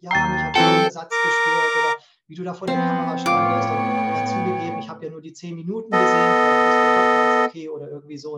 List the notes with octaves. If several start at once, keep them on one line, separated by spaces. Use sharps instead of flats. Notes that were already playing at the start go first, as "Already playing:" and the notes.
D#2 G5 A#5 A6 C7
E3 C4 F4 A4 G5 C#7
A#4 A#5 D6
F3 B3 C4
A2 B3 F4 C#5 G5 D6
B3 A4 D#5